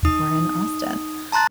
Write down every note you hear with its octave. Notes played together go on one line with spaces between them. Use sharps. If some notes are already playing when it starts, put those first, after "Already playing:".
D#4 D#6
A5 A#5 C6 F#6 A6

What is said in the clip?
we're in Austin.